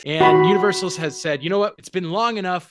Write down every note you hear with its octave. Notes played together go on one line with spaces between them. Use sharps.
F#4 B5